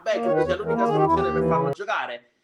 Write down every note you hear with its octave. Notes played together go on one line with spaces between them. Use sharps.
A#3
D#3 C#5
B4
E2
C#5
E2
A#4
A#3
E4
D#3 G#4
G4
E2 E4
D#2 G4
E3
C#3 E4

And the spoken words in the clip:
Beh, credo sia l'unica soluzione per farlo giocare.